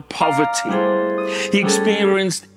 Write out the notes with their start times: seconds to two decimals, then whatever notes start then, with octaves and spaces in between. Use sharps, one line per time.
0.21 D5 F5 A#5
0.68 G3 B3 E4 G#4 A4 C5
1.18 D#6
1.62 G3 B3 C#4 G#4 A4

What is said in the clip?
poverty. He experienced